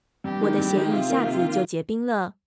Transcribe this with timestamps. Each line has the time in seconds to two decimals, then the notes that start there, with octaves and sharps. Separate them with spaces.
0.24 G2 G4
0.41 D#3 G#3 D#4
0.58 G2
0.75 D#3 G#3 D#4
0.92 C3 F4
1.09 D#3 A#3
1.25 C3
1.42 D#3 A#3